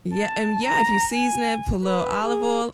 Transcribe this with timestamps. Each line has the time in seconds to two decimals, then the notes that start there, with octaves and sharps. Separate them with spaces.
0.14 A5
0.64 A#5
1.12 G#5
1.85 B4
2.25 G#4